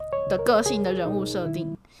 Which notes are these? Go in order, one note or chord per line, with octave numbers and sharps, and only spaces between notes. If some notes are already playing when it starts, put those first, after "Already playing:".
Already playing: C#2 D#5
C#5
C#2
A#4
C#2 G#4
B2 D#4
D#3 E4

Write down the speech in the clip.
的个性的人物设定。